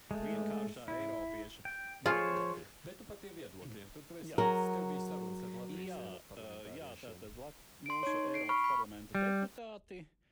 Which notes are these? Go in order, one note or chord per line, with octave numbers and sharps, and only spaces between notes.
G#3 A3
E4
G5
F3 F4 G#4 C5 C#5
F#3 G#4 A#4
C6 D7
D#4 C#5
C7 D7
B5 C#6 F6
B5
G3